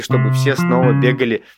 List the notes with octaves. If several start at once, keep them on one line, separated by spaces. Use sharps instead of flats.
C3
F3
C#3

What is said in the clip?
чтобы все снова бегали